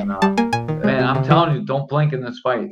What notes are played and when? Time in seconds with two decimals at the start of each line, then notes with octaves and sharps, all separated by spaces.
0.22 G3 A5
0.37 A#3 G#5
0.53 A#2 G#5
0.68 D#3
0.84 G#3
0.99 C3
1.15 C3
1.30 E3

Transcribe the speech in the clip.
And uh Yeah. man, I'm telling you, don't blink in this fight.